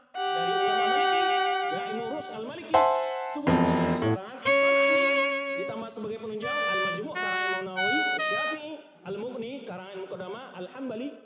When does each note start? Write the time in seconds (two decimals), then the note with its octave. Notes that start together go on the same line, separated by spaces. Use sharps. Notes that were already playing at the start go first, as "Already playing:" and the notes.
0.16 G4 F#5
2.74 C5 E5 F#5 G#5 A5 C6
3.47 E1 F2 C4
4.02 A2
4.44 C#4 C#5
6.44 D5
7.16 F#4
7.78 F#5
8.19 D#5